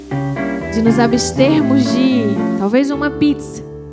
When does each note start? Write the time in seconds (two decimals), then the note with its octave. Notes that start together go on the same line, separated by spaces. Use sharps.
0.11 C#3 G4
0.36 G3 A#3 C#4 E4
0.61 E2 E4
0.86 C#3 E3 A#3 F4
1.11 E2 G4
1.36 C#3 E3 A#3
1.57 D4
1.60 A2 E4
1.85 F3 A3 C#4 E4
2.11 A2 C#4
2.36 F3 A3 C#4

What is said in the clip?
de nos abstermos de talvez uma pizza,